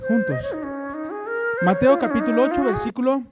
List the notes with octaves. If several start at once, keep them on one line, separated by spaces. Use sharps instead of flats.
C5
D#5
C#5
D#4
C#4
D#4
G#4
A#4
C5
C#5
F4
D#4
C#4
D#4
F4
F#4
G#4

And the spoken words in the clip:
juntos. Mateo capítulo 8, versículo